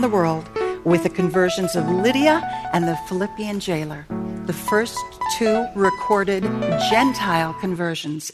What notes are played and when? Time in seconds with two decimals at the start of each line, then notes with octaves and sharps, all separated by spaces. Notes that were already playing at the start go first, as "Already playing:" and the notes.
Already playing: A2 A3
0.56 A4
0.61 F#4
0.90 E4
1.19 F#4
1.34 F#5
1.48 E5
1.63 E5
1.77 B2 A3 F#5
1.88 A5
1.98 F#5
2.11 A5
2.21 F#5
2.31 A5
2.43 F#5
2.53 A5
2.65 F#5
2.83 F#5
2.94 A5
4.10 A2 F#3 A3
4.68 B5
4.97 B5
5.21 B5
5.26 A5
5.46 E5
5.55 F#5
5.84 B5
6.42 B2 A3
6.62 D5
6.72 E5
6.81 F#5
6.91 A5
7.00 B5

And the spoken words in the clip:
the world with the conversions of Lydia and the Philippian jailer, the first two recorded Gentile conversions